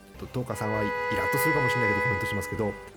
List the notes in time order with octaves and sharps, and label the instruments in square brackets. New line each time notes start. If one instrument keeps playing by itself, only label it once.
[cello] G#4 B4